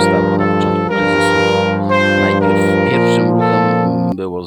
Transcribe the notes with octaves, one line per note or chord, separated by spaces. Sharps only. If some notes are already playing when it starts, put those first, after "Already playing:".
Already playing: G2 F3 A#4
A4
G2 F3 A#4
C5
A#4
A#2 F3
A4